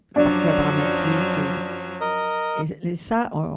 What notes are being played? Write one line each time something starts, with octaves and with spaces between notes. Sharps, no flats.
F#2 F3 F#3 D4
A#4 D#5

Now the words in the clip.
parfois dramatiques. Et, et, ça,